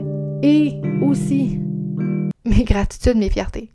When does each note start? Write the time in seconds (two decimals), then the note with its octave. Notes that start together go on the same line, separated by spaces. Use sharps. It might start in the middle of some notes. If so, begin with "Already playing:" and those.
Already playing: D3 G#3 D4 G4 D5
0.83 C3 D#3 G3 D4 F4
1.97 D#3 G3 A#3 F4